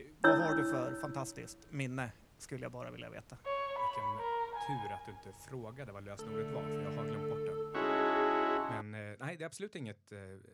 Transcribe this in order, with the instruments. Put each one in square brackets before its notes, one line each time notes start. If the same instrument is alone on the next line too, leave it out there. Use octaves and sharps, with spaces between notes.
[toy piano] D4 E4 C#5 E6
[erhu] C#5
B5
A#4
G#5
[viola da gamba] D3 A3 [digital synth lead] A4
[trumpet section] G#3 A5 [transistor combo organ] C#4 E4 F#4 [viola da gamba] D#4 [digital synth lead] G#4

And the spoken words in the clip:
vad har du för fantastiskt minne skulle jag bara vilja veta. Vilken tur att du inte frågade vad lösenordet var, för jag har glömt bort det. Men eh, nej, det är absolut inget eh,